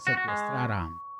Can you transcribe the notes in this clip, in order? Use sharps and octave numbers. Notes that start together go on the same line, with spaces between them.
F#4
F#4
G#3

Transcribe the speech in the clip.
secuestrar a,